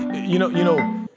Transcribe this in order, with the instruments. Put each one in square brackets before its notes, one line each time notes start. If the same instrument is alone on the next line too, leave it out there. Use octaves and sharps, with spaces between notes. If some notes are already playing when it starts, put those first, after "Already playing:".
Already playing: [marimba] B3 [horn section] D4
[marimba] G3
B3
[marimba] F#3 [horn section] D4
[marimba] A3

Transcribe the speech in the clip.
You know, you know